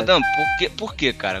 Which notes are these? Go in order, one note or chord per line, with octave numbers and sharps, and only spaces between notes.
G5